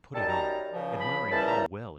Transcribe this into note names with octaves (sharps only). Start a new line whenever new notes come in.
F#2 D#3 G3 A5
A#5
C#2 C#3 F3
B5
D#2 C#3 E3 G3 A5
A#5